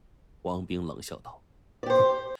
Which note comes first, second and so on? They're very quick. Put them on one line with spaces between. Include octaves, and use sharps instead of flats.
D5 G4 C5